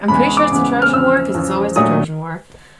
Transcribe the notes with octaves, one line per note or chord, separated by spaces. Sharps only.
E2 C#3 E3 G#3 B3 B5
D6
E2 C#3 E3 G#3 B3
F6
E2 C#3 F3 E6
E2 C#3 F3
A#2 F#3 A3 D4 D#6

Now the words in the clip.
I'm pretty sure it's the Trojan War because it's always the Trojan War.